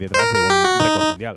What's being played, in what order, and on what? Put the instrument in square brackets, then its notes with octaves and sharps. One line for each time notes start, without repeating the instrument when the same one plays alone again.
[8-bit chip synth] C5
A#4
A#4
G4
F#4
D#4
D#4